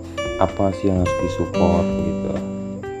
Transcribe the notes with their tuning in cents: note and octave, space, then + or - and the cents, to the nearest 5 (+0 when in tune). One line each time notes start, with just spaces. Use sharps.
D5 -25
C5 +15
G3 -15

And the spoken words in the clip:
apa sih yang harus disupport gitu.